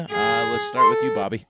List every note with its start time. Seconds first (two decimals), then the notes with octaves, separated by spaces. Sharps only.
0.11 G#4
0.78 A4 C6